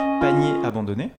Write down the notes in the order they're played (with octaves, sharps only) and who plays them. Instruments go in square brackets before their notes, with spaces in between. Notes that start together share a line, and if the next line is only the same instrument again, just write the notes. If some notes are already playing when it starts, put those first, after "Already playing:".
Already playing: [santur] C#4 D#5
F4